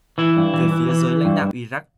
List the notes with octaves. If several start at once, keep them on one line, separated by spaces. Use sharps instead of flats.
E3 E4
G2
E3
E3
E3
E3
G2